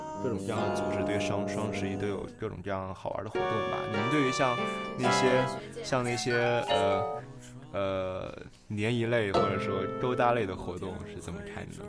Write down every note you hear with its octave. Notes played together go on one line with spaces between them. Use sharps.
G2
D2 G#3 F4
F#4 A#4 C#5 D5
E4 G4 A#4 D5
G3 A3 C4
C3 G3 B3 E5 F5 G#5 B5
F#5 C7
F#6
G5 G#5
A4 C#5 D5 F5 G#5 A#5
F#5 D#6
F#2 A2 C3 F3 G#3 A4 E5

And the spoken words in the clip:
各种各样的组织，对双双十一都有各种各样好玩的活动吧？你们对于像那些像那些呃。呃，联谊类或者说勾搭类的活动是怎么看的？